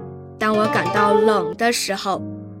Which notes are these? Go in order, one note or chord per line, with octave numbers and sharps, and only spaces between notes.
F4
D4
D4
G4
A4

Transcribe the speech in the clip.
当我感到冷的时候，